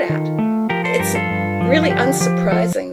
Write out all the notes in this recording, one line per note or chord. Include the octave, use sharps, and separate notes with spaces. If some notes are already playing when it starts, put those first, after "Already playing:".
Already playing: F4 A4
D#3
A3
F3 G4 A#4
A4 C5
G2 G4 A#4
F4 A4
G2
F3
F4
D3 G4
F3 G4
F3 F4 A4